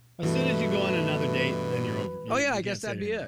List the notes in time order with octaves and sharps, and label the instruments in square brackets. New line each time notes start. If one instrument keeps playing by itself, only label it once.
[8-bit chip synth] G2 B2 [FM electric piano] E3 F#4 [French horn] A3 [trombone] B4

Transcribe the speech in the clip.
As soon as you go on another date, then you're over. Oh yeah, you I guess that'd be anymore.